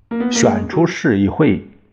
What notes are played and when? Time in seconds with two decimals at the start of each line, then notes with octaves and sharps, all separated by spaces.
0.11 A#3
0.20 B3
0.35 A#3
0.46 G#3
0.73 F#3